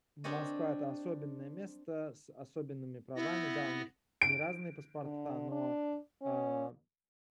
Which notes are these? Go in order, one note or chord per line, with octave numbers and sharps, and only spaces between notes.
C4 D4 G4 C#5 D#5
B3 E4 A#6
D7
D3
D4
C#4